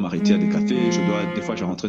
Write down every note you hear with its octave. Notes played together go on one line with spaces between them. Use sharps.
G#3
F3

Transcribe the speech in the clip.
m'arrêter à des cafés, je dois, des fois, je rentrais